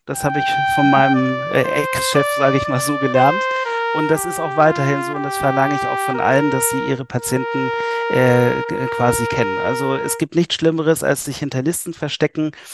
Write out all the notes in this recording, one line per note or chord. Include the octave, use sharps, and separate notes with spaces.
G5
D5
C5
D5
D5
C5
A#4
G4
F4
G4
A#4
A#4
A#4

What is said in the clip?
Das habe ich von meinem äh, Ex-Chef, sage ich mal so, gelernt. Und das ist auch weiterhin so. Und das verlange ich auch von allen, dass sie ihre Patienten äh, quasi kennen. Also es gibt nichts Schlimmeres, als sich hinter Listen verstecken,